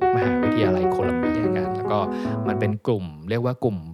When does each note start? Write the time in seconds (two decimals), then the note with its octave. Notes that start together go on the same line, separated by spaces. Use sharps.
0.01 F#4
0.22 B3
0.43 D#4
0.63 F#3
0.83 F#4
1.03 B3
1.23 D#4
1.44 F#3
1.64 F#4
1.85 G#3
2.05 B3
2.25 A2
2.45 F#4